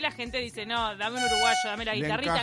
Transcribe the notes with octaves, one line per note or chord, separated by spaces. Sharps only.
F#5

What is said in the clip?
La gente dice, no, dame un uruguayo, dame la Le guitarrita.